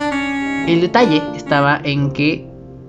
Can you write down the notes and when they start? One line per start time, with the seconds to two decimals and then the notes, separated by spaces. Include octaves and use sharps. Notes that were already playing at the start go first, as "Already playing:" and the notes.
0.01 D4
0.12 C#4
1.00 D4
1.46 C#4